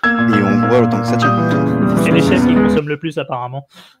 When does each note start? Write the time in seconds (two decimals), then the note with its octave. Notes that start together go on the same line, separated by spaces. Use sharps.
0.03 A#3 E6 G#6
0.19 A#2
0.33 A#3 E6 G#6
0.48 A#2
0.63 A#3
0.78 A#2
0.92 A#3
1.08 A#2
1.22 G3 D#6 G6
1.37 E3
1.52 C#3
1.67 E2
1.82 G3
1.97 E3
2.11 C#3
2.26 E2
2.41 B3
2.56 G#3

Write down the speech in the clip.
et on voit le temps que ça tient. C'est les chefs qui consomment le plus apparemment.